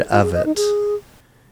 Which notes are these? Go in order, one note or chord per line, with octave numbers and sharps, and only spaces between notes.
F4
G#4
D#5
D#4
G#4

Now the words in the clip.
of it,